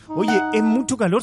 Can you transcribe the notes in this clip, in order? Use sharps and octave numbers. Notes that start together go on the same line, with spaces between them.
D#4
F#5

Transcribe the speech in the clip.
Oye, es mucho calor.